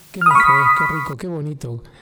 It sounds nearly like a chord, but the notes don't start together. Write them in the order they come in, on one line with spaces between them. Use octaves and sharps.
F6 D#6 B5 C#6 B6